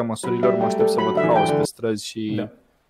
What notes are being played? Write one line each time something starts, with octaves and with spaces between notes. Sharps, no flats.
F#3 B5
G3 E5
A3 G5
G3 A4
F#3 B5
D3 E5
E3
G5
D3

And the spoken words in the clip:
a măsurilor. Mă aștept să văd haos pe străzi și da.